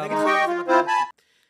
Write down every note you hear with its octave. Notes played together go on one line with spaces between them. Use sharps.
G#3 D#4
G4 D#5 G5 C#6
F4
C4 E4 F4 C5
G#5 A5 B5